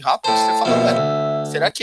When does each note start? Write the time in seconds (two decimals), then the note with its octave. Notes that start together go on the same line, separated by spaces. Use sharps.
0.24 A2 C5 A5
0.65 D#2 B2 F3 E5
0.97 D2